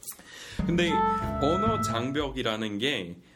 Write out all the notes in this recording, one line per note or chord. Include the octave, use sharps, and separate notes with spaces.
F#1 F#3 G#3
A4
C#2 G2 A#2 E5
G#2 A3 A#3